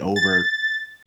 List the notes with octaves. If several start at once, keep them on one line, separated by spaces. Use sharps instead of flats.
A6